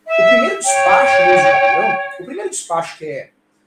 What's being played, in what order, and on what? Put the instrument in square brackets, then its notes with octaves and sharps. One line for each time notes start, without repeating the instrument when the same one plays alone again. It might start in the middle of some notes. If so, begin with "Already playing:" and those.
[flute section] E5
[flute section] C#5 [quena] G5